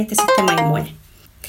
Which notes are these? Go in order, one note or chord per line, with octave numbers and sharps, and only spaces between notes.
G#4
C5
G#3
G4
A#3